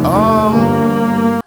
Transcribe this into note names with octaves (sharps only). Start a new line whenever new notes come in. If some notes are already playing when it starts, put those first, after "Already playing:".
Already playing: F1 D#2
A3
G1 G2 A#3